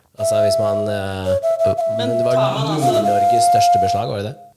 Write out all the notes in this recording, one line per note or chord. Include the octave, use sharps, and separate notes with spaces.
E5
C#5
E5
E5
F5
E5
F5
E5
F5